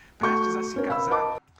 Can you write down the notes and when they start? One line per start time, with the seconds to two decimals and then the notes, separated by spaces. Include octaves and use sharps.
0.21 A3 F#4 C#6 G6
0.76 C#4 A#4
0.89 F5 B5 E6
1.10 A#4 D#5 A5 D6